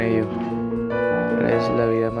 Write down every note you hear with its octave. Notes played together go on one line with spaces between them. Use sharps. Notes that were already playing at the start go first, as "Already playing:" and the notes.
Already playing: F#2 C#5
E3
A#2
A#3
A#3
A#2 B4 D5
A#1
A#3
A#2 C#5 E5